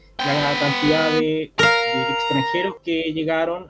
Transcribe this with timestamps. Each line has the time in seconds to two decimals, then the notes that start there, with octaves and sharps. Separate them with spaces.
0.20 B3 G5
1.59 A#4 F5 A#5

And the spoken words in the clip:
la cantidad de, de, extranjeros que llegaron.